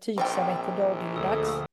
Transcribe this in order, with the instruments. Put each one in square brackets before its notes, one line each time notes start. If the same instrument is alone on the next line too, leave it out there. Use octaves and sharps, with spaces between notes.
[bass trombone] A#1 [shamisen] C4 F4 G5
[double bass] D2 A3 [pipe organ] A4 D#6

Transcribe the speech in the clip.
tygservetter dagligdags.